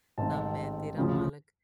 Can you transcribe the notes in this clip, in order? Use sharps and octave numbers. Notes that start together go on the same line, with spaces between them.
A1 G#2 D#3 G#3 C4 A5
D2 C#3 F3